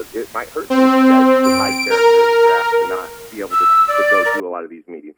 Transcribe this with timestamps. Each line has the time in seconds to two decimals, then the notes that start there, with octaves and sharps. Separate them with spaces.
0.70 C4
1.44 D7
1.90 A#4
3.52 E6
3.88 D5
4.25 A#4